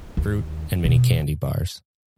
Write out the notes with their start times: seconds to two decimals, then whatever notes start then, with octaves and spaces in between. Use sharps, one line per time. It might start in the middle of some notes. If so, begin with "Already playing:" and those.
0.17 D#2
0.85 B2